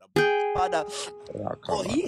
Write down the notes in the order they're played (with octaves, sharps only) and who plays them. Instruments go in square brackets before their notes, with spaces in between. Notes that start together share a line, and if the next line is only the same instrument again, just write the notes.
[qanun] G#4 G5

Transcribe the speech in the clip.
Father. For he